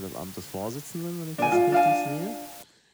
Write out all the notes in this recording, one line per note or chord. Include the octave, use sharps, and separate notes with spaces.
D4 G#5
F4
D4 F5 G#5